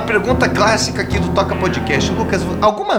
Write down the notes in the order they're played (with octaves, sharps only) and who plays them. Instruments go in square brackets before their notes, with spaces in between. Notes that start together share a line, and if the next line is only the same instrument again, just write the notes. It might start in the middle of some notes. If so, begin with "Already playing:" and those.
Already playing: [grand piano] E1 E2 [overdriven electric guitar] A#2
[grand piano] E1 E2 C3 F3
E1 E2 C3 F3
[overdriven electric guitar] A2
A#2
A2
[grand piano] E1 E2 C3 F3 [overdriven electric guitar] G#2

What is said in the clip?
pergunta clássica aqui do Toca Podcast. Lucas, alguma